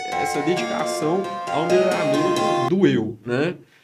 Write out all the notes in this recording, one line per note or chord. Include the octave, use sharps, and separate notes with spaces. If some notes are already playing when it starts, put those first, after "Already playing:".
Already playing: F#5
F2
F2
A#3 F5
F3
F3
F3
F2 F5
G#3 D#5
D#3 G#4
D#3 F4
D#2 F4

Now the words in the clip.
essa dedicação ao melhoramento do eu, né?